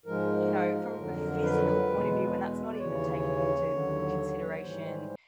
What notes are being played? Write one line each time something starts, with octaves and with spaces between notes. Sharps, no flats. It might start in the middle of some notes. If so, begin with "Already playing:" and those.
G#2 F3 G#3 A#4
F2 D3 F#3
B4
E2 B2 G#3
D5
D#2 C#3 E3 C#5
D#2 D3 F#3
G#2 E3 G3 C5